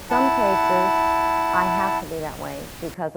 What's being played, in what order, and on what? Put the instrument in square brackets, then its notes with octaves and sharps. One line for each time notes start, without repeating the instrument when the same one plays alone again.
[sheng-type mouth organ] E4 F#5 A5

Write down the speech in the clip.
some cases, I have to be that way because